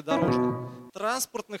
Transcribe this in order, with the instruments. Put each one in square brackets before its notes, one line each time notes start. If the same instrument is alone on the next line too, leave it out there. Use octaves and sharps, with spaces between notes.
[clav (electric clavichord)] C#4
E4
F3
B2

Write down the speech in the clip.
дорожных, транспортных